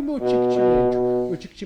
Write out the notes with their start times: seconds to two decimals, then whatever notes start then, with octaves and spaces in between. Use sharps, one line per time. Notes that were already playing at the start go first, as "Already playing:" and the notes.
0.20 B2
0.55 B2
0.90 B2